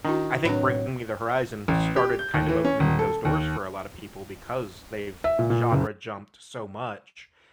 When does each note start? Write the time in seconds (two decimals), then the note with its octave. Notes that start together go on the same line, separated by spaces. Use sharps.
0.05 D#3 D4 E4 F#4
0.45 A2 F#3 C4 D4 B4 B5
1.68 A1
1.96 G4
2.19 G6
2.34 D#2
2.49 E3
2.65 C#4
2.80 D#1
2.99 A4
3.25 D#2
5.24 E5
5.39 A#2
5.50 A#2
5.72 F#1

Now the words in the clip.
I think Bring Me the Horizon started kind of opening those doors for a lot of people because they've genre jumped so much.